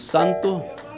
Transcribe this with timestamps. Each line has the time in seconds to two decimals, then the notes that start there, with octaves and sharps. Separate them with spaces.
0.18 A#4 D5 E5 F#5 G#5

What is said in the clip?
Santo